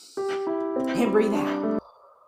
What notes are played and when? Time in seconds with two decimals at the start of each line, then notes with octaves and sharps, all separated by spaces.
0.17 G4
0.47 E4
0.76 C4
1.05 G3
1.34 D4
1.63 A3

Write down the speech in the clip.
and breathe out.